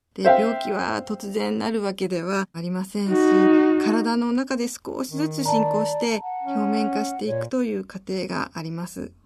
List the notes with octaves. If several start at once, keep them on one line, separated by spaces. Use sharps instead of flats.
C5 E5 F5 G5
D#4 F#4
D#3
D5 A5 A#5
F#5
C#4
A#2 C#5